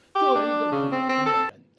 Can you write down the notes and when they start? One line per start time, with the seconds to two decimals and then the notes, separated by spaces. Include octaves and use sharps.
0.15 G4
0.35 D4
0.72 C#3
0.92 C4
1.09 C4
1.26 A4